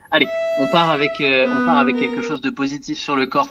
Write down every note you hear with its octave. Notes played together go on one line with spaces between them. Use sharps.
E5
B3
A#4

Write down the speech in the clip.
Allez, on part avec euh, on part avec quelque chose de positif sur le corps